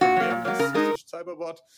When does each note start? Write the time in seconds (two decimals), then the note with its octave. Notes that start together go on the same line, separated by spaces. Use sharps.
0.01 A#2 F#4
0.16 F#3 A#3
0.30 A#2
0.45 F#3 A#3
0.59 C#3 A#4
0.74 G#3 D#4 A#4